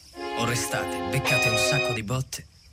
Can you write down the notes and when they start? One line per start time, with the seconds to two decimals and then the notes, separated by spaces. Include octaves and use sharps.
0.16 C#4 F4 G#4
0.72 C4 F4 G#4
1.27 C4 F#4 D#5 D#6